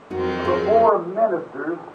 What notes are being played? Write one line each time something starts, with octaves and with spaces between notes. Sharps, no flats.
F2 D#3 F#3 C4 D#4 F#4
F4 G#4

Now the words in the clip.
before ministers,